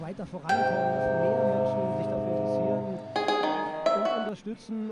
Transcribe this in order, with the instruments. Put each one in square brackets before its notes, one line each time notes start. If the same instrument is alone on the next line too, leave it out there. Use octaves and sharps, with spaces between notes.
[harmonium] G#2 C3 [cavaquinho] G5
[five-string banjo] G#4
G#4
D#3
E5
F#4